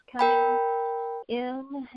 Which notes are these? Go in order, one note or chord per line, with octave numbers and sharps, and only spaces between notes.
A#4 G5 B5